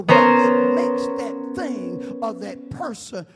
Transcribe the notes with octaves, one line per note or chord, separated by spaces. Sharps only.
B3 C#4 A#4 C5